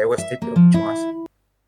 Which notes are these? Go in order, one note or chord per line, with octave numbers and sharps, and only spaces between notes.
E5
A#3
F3
E4